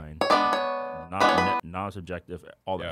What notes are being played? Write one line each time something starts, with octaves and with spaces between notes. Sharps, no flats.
C#5
G#3 B3 D4 D5
C#5
E3 G#3 B3 D4 B4
C#5
B4